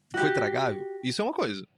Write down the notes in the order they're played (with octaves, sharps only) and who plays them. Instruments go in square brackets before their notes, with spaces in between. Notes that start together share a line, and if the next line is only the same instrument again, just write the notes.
[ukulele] F#4 G4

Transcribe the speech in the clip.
foi tragável, isso é uma coisa.